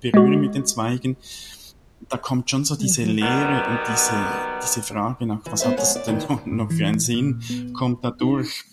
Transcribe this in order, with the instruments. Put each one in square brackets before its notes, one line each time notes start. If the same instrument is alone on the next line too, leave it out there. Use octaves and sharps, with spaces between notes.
[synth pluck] G#3 F#4
[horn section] D#3 F#3 G3 B3
[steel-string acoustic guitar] E3
B3 C5 E5
F2 G#3 C#5 F#5
D5
A#2 D#3 E3
[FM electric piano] G#2
E3
A#2
B3
D#4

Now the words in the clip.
berühren mit den Zweigen. Da kommt schon so diese mhm. Leere und diese, diese Frage nach, was hat das denn noch für einen Sinn, kommt da durch.